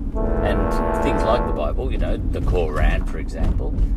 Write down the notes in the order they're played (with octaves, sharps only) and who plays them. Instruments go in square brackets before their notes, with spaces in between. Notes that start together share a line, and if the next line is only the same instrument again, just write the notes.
[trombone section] E2 A#2 A3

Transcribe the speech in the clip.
and things like the Bible, you know, the Quran, for example,